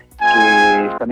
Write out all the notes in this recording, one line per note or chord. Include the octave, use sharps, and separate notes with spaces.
G#3 C4 F4 G#5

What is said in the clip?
que están